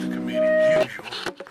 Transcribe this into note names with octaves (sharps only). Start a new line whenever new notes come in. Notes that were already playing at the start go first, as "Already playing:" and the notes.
Already playing: F#3 B3 D#4
D#5